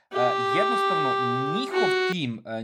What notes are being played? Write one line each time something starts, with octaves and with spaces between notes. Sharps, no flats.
G4
F#4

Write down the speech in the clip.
uh, jednostavno njihov tim, uh,